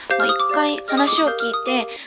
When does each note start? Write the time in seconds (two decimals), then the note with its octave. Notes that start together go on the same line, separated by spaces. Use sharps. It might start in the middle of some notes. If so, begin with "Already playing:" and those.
0.10 G4 C5 F5 G6
0.20 F6
0.29 D#6
0.40 D6
0.49 G4 D5 F5
0.88 G#4 D#5 G5 F6
0.97 D#6
1.07 D6
1.17 D#6
1.27 G4 A#4 F5 G6
1.40 F6
1.54 D#6
1.66 G4 A#4 F5 D6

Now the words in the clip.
まあ、1回話を聞いて